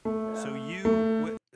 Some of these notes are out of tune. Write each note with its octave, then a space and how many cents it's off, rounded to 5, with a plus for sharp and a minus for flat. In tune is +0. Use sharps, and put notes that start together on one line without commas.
A3 -5
A3 +20